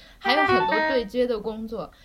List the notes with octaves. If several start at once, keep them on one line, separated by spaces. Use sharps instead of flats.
G4
G4
F#4
A5
D#4